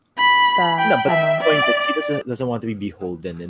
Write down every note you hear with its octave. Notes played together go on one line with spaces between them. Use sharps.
B5
G5
E5
D5